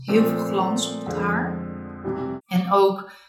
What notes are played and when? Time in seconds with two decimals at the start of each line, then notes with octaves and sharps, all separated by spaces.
0.08 A#2 F3 A3 C4
1.06 F2 D3 F3 G#3
2.04 C3 E3 G3